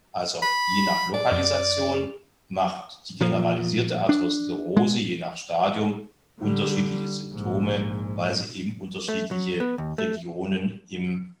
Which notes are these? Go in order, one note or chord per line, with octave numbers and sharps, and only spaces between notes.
B5
D5
F#2
A#2 F3
D4
G#3
D3 G3
A#1 G#2
A3
F#3
B3
D#2
A3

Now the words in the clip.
Also je nach Lokalisation macht die generalisierte Atherosklerose je nach Stadium unterschiedliche Symptome, weil sie eben unterschiedliche Regionen im